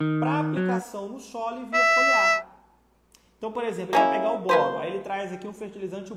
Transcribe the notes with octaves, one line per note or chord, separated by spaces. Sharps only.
D#3
F#3
E5
A#3 C#4 E4
A#3 B4 C5